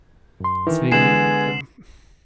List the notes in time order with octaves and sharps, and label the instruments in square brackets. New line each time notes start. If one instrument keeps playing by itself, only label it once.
[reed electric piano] F#2 C6
[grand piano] D#3 [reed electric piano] E3
[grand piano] D3 G#3 B3 [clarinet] G#5 [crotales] C7 E7 F#7